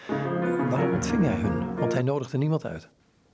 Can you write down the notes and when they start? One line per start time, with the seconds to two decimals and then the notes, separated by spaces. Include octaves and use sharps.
0.09 C#3 G#3
0.25 F3
0.42 B3 F4
0.59 C#3
0.76 F#3 C#4 F4 A#4
0.93 D#2
1.09 D#3 A#3
1.27 D#2
1.44 C#3 F3 A#3
1.61 F#3
1.77 A#3 F4 A#4 D#5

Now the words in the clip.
waarom ontving hij hun? Want hij nodigde niemand uit.